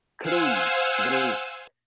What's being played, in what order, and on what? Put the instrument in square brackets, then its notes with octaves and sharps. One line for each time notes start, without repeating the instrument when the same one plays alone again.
[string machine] C5 F5 F#5 G#5 E6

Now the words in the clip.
clean Greece